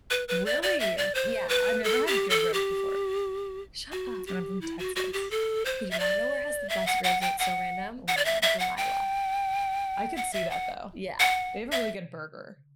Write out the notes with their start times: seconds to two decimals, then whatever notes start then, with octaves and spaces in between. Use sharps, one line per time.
0.11 B4
0.28 B4
0.46 D5
0.63 D5
0.80 E5
0.98 D5
1.15 C5
1.49 B4
1.84 A4
2.07 G4
2.30 A4
2.54 G4
3.92 F#4
4.27 G4
4.61 E4
4.79 F#4
4.96 F#4
5.13 G4
5.31 A4
5.65 C5
5.91 E5
6.00 D5
6.69 E5
6.87 F#5
7.04 F#5
7.21 G5
7.39 F#5
8.08 F#5
8.17 D5
8.25 E5
8.42 E5
8.59 F#5
8.77 G5
10.16 F#5
10.33 E5
10.51 F#5
11.20 F#5
11.72 E5